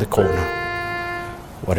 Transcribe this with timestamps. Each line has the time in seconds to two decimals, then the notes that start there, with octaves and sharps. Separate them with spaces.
0.17 F4 G4 A4 A#4